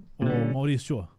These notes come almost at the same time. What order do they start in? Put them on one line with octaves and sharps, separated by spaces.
A#2 D3 G3 C#4